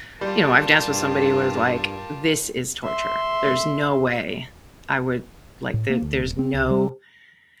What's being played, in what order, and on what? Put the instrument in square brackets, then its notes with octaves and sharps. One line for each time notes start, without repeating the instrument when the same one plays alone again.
[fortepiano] G3 [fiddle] F4 G4 [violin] A#4 A5
[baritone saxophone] G2
[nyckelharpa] E5 C6
[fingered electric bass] A2
A#3
D2
D#1
C4
C#2
G3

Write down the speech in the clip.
you know, I've danced with somebody where it's like, this is torture. There's no way I would like, there, there's no